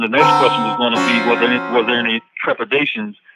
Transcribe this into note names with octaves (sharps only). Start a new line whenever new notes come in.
D3 B3 C4 A#5 E6
F3 C#4 F#4